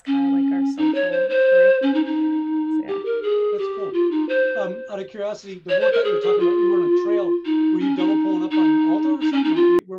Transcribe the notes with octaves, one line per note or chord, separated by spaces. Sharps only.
C#4
D#4
C#5
C5
C5
C#4
D#4
D#4
G4
A#4
G#4
G4
F4
D#4
C5
C#5
C5
A#4
G#4
G#4
F4
D#4
C#4
D#4
D#4
D#4
C#4
D#4
F4